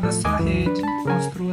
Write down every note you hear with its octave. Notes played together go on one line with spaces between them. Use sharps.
A2 F3 A4
D#2 D#3 D#5 G#5 D6
C#2 F#2 E3
D4 B4
A5 B5
C#3 A#4 G#5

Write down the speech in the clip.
da sua rede, construa